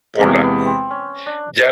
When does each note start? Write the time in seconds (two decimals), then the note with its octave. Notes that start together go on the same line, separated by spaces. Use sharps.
0.19 E2 C3 E3 G#3 A#3
0.43 B3
0.66 C4
0.91 C#4
1.26 D4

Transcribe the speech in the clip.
polaco. Ya